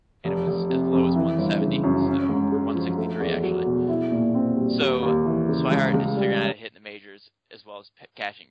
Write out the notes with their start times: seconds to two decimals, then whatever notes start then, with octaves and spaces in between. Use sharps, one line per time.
0.25 F1
0.47 F1
0.70 C3
0.92 F2
1.15 E3
1.38 G1
1.61 C#3
1.84 F#2
2.06 C#4
2.29 G#2
2.52 G#3
2.75 F3
2.97 A3
3.20 E2
3.43 F#3
3.66 B2
3.88 E4
4.12 A#2
4.35 C4
4.57 G3
4.80 D#2
5.02 D#2
5.26 E3
5.48 C#3
5.71 C#2
5.94 C#2
6.16 G3